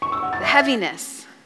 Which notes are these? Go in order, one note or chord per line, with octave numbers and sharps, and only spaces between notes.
C#6
E6
F#5
A6
E5